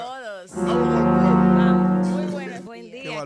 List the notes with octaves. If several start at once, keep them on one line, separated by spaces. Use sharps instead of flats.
D#2 F3 F#3